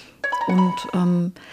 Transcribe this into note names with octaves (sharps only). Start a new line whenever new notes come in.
C#5
B5
A#5
F#5
B5